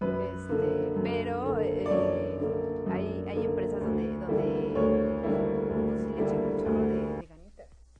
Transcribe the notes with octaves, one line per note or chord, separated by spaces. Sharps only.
F#2 B4
D3 A#3
F#2
D3 A#3
D5
F#2 C#5
D3 A#3
F#2
D3 A#3
D2
D3 G3 A#3 E4
D2 C#5
D3 G3 A#3 E4
D2
D3 G3 A#3 E4
D2